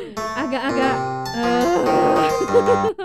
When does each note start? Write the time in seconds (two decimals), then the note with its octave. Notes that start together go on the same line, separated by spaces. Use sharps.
0.17 A3
0.69 A#2
0.82 C3
1.26 A5
1.43 F3
1.61 C5
1.86 D#3
2.16 D#3
2.30 C5
2.48 G2
2.66 G2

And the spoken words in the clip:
agak-agak eh